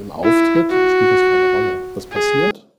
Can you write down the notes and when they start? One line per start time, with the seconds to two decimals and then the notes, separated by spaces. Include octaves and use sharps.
0.24 E4
0.71 F#4
2.12 G#4